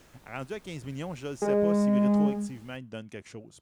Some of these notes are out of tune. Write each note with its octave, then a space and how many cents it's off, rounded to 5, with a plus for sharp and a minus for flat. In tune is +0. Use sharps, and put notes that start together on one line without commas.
G#3 -20